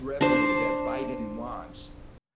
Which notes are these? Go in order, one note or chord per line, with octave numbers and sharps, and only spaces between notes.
D4 C5